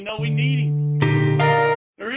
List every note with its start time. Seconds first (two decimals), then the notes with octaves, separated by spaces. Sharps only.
0.18 D3
1.02 A#2 D#4 G4
1.40 A#4 D5 D#5 F5